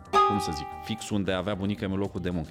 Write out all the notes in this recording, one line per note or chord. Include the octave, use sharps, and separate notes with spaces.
G4 G#5 D#6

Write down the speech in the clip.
cum să zic, fix unde avea bunica meu locul de muncă.